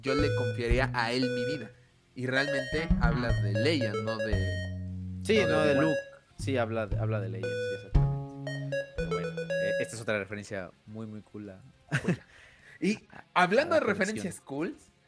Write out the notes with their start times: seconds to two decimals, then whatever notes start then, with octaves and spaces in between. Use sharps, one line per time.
0.07 A4
0.19 A2 B4
0.71 B2
1.22 B4
2.37 D#5
2.48 C#5
2.59 D#5
2.72 F#3
2.78 E3
2.90 F#3
3.03 E3
3.11 C#3
3.17 B2
3.29 A2 D#5
3.55 C#5
3.81 C#5
3.94 A4
4.07 C#5
4.20 C#5
4.32 F#2 D#5
5.36 C#5
6.39 G#2
6.91 A2
7.43 B4
7.95 C#3
8.47 D#5
8.72 C#5
8.98 E3 B4
9.11 A4
9.24 B4
9.37 B4
9.50 C#5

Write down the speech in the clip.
yo le confiaría a él mi vida. Y realmente habla de Leia, no de. Sí, no, de, Luke. Sí, habla de, habla de Leia, sí, exactamente. Pero bueno. Eh, esta es otra referencia muy, muy cool. y hablando de referencias cool,